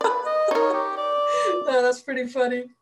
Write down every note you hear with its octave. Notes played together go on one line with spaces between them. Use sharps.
B4 D5
D#5
D#4 A#4 C#5
G4
D5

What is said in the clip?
no, that's pretty funny.